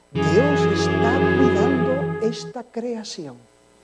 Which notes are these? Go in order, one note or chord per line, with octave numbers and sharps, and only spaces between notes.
F#2 E3 G#4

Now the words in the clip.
Dios está cuidando esta creación,